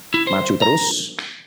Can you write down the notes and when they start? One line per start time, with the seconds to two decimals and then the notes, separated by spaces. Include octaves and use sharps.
0.14 E4
0.27 C5
0.62 A#5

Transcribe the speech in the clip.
maju terus.